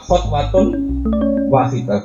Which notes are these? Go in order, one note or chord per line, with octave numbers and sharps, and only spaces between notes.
G#1
G#2
G#1
C#4
C#4
B1
A3
D5
C#4 C#5
C#4
B2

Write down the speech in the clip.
Khotwatun wahidah